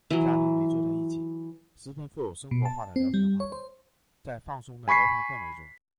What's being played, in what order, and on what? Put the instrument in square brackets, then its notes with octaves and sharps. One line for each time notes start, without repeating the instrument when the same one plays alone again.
[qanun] E3 F#3
[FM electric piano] B2
A5
C4
G3
C#5
C5
[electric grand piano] G#5 B5 C#6 B6 C7